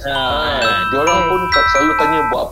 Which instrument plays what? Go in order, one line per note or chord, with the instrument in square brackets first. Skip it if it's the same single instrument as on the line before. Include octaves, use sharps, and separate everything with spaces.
[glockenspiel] B5 G7
E6 G6 E7
B5 D7
E6 G6 B6
D7
A5